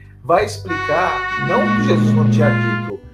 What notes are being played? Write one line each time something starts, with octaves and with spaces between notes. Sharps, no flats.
F#4
A#2 G#3
F4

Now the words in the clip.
vai explicar não o que Jesus não tinha dito.